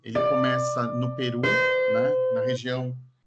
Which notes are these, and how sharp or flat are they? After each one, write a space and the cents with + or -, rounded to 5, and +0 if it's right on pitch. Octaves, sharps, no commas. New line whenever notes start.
D5 +20
C5 -30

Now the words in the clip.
Ele começa no Peru, né? Na região